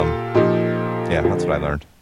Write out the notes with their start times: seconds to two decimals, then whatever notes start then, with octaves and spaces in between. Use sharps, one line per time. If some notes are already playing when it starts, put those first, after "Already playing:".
Already playing: A#2 F4 G4 A4
0.35 A#2 F3 D#4 G4
1.24 F2 D3 F3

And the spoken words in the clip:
Um, yeah, that's what I learned.